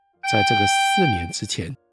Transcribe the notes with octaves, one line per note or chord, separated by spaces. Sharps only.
G5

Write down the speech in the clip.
在这个四年之前，